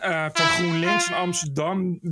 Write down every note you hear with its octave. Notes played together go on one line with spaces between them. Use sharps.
E4
F4